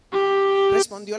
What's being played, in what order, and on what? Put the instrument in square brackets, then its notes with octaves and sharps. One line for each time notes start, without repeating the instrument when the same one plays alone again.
[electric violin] G4